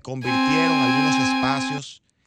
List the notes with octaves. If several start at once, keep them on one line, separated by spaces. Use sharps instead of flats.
C4 G#5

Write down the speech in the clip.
convirtieron algunos espacios